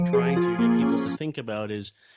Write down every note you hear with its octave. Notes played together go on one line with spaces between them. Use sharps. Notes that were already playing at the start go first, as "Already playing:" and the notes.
Already playing: F3
G#4
F4
A#3
C#4